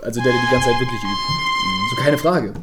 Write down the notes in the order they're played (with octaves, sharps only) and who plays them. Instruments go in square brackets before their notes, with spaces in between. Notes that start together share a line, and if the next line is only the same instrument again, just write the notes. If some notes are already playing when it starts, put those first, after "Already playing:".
[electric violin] G#5 C6
C6